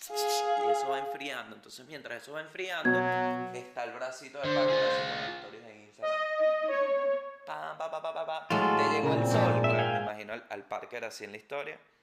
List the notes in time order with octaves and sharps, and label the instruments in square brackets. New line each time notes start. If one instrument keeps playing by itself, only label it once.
[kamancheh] G#4 F5
[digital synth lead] B2 [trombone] F#3 [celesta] G#6
[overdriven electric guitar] D3 [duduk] C5
[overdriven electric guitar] F4 G#4
[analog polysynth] D#5
C#5
[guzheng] A2 F#3 G#3 [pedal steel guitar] F4 F#4 A4
[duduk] A#2 [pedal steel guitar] C#3
[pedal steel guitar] C4
[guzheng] G#2 F3
[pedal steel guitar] E5
F5 G5 G#5